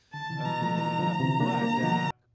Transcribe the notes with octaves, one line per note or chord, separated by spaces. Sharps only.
D3 A5
C3 E3
E3 G3 A#5
F3 A3
E3 G3 A#5
D3 F3
C3 E3
A#3 D4
G3 A#3
D3 F3